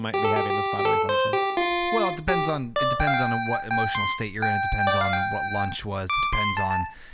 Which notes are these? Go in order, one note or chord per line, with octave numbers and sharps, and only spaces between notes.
G4
A4
G4
G4
G4
A4
C5
G4
F4
G4
D5
G5
F5
G5
G5
C6
G5
D5
F5
G5
D6
C6
A5
A5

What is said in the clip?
might be having this bodily function. Well, it depends on it depends on what emotional state you're in. It depends on what lunch was. It depends on